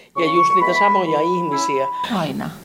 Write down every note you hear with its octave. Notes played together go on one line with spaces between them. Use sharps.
C#3 C#6
G#3 B3 E4 B5
E3 B5
C#4 E4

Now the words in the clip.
Ja just niitä samoja ihmisiä. Aina.